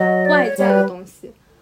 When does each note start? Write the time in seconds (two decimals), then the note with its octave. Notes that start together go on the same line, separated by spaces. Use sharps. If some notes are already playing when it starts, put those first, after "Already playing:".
Already playing: F#3 D#5
0.25 D5
0.42 C#5
0.58 G3 C#5
0.70 B4